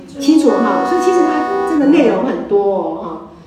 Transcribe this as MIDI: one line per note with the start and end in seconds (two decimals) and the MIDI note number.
0.15 0.86 61
0.47 1.78 59
0.47 1.78 66
1.16 1.41 54
1.48 1.69 42
1.48 1.69 64
1.48 1.69 67
1.80 2.24 52
1.80 2.24 54
1.80 2.16 90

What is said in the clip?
清楚哈。所以其实它真的内容很多哦，哈。